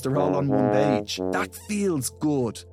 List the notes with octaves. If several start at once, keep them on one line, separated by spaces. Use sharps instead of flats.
F#2
G#2
F#2